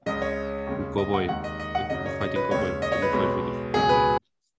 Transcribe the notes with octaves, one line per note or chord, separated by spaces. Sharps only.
C#2 C#3 G#3 D#5
C#5
D#2 C#3 G#3
D#5
F#5
D#2 D#3 G#3 F#5
D#5
D#5
F#5
F#2 C#3 F#3 D#5
C#5
D#5
B4
D#2 C#3 G#3 C#5
D#5
C#5
B4
B1 B2 G#3
C#2 B2 F#3 G#4
B4